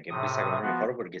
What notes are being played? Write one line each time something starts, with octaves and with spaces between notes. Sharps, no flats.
A2 C3 D#6
F3 B3 F#4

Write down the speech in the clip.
que empieza a comer mejor porque